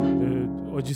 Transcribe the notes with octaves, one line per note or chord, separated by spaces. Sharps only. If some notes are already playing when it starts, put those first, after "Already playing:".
Already playing: D2 C#3 F#3 C#4 E4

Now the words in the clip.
e, acı